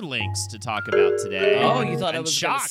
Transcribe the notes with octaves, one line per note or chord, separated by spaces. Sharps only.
G2
F6
F#4 G#4 A#4 D5
G4 G#4 D#5
C#3 A#3 D#4 F#5 C#6
A#4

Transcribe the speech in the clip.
links to talk about today. Oh, I'm- you thought I was gonna shocked.